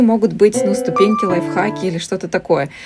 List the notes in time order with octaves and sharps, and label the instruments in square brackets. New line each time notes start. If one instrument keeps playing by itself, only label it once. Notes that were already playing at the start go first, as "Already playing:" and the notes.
[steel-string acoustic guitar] B3 C4
[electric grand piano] D6
[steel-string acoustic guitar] D3 [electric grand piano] E4